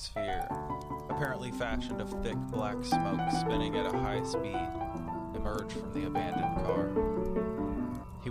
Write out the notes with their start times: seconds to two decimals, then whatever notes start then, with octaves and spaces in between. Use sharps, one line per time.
0.16 E5
0.28 F#5
0.40 G5
0.50 D2 A5
0.70 D2 B5
0.90 D2 B5
1.11 D2 A5
1.30 G3
1.51 C4
1.71 B2
1.91 G3
2.12 G3
2.31 C3
2.52 B3
2.73 B3
2.92 E3 G5
3.12 E3
3.19 F#5
3.27 G5
3.33 E3 F#5
3.46 A4
3.52 G2
3.73 B3 A4
3.93 C3 G4
4.13 C3 A4
4.34 E4 B4
4.54 E4 F#5
4.74 E4
4.81 G5
4.95 E2
5.08 A5
5.15 E4
5.35 A3
5.55 A3
5.75 A3
5.95 D3
6.15 A3 G5
6.32 E3 F#5
6.43 G5
6.56 F#2
6.69 B4
6.76 D4
6.96 A3 A4
7.16 F#3
7.36 A3
7.57 G2
7.77 B2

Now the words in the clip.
sphere, apparently fashioned of thick black smoke spinning at a high speed, emerge from the abandoned car. He